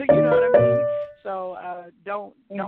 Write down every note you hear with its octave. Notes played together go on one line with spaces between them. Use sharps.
D#3 A#3 D5
B4
B2 A#3 D5